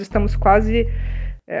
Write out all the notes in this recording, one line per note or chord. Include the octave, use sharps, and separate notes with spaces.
F1 F2